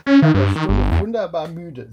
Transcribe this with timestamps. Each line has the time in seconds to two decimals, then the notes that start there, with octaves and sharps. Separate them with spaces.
0.06 C#4
0.22 D#3
0.34 G2
0.56 D#3
0.69 G1
0.92 E2